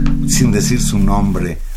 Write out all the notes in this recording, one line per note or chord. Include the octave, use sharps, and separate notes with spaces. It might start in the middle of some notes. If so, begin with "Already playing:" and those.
Already playing: D2 D3 F3 A#3 C#4
D2 D3 F#3 A3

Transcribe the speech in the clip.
sin decir su nombre